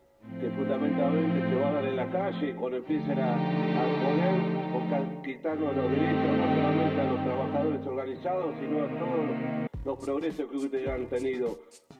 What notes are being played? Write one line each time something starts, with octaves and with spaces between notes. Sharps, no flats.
A2 F3 C4
D3 F3 A3 D#4 G4
G2 D#3 A3 C4 G4
C3 D#3 A#3